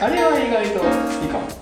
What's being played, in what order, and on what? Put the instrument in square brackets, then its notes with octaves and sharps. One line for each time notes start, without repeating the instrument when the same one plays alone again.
[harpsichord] A#4
[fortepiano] A#3 C#4 D#4